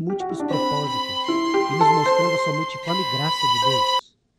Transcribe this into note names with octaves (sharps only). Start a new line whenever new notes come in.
G4
F#4
E4
D4
C4 B5
B5
E4 C6
G4
A4
C5
B5
C5